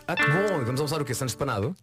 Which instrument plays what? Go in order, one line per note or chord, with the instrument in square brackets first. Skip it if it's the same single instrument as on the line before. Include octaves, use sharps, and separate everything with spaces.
[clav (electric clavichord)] A3 D4 A5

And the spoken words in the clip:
Ah, que bom. E vamos almoçar o quê? Santos de panado?